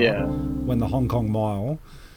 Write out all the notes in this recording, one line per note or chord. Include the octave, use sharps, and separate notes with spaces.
C2 D3 G3 C4